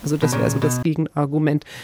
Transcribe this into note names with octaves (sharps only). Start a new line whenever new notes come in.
B2
A#2 C#3
B2